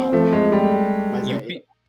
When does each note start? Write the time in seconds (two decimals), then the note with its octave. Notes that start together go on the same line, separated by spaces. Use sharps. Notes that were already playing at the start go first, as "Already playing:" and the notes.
Already playing: C4
0.12 F3 A3
0.32 G#3 A3
0.52 G3 G4